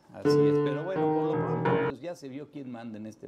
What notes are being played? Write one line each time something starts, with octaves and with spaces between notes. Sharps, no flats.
D3
D#3
E1
F#1